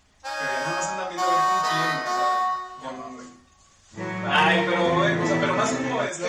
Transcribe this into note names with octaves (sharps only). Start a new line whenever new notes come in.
C#4 D#4
D#4 F#4
A3 B3 D#5
F#4
A2 E3 F#3
F#3 F4 A#4
E2 A2 C#3 C4 F4 F#4
B2 B3 E4 A4
C3 A4